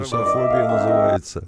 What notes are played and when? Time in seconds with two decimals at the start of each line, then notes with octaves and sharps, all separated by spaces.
0.12 D5
0.25 D#5
0.37 E5
0.50 A3 F5
0.69 C4 D#4 E5
0.87 A3 D#5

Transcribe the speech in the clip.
Русофобия называется.